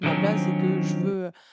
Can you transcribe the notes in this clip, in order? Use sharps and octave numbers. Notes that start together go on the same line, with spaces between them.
D3 D#3 F3 F#3 C4 C#4